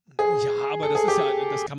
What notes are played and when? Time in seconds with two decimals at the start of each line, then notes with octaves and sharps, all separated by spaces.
0.19 G#4
0.83 A4
0.95 G#4
1.08 G4